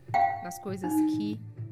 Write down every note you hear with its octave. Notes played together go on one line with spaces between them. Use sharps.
F5 G5
D#4